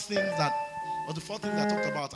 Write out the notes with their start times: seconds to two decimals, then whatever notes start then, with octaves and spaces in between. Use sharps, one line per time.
0.16 D5
0.32 A5
1.43 G#3
1.77 C5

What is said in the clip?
things that, or the four things I talked about.